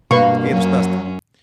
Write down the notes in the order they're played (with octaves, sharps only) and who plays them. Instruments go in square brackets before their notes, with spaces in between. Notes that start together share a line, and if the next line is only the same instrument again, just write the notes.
[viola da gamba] G2 [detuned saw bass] B2 [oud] A#3 [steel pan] B4 C#6
[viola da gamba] F#2 C#4 [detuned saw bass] F#3